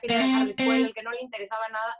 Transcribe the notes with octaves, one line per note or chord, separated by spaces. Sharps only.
A#3
C4
C4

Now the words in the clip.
quería dejar la escuela, el que no le interesaba nada.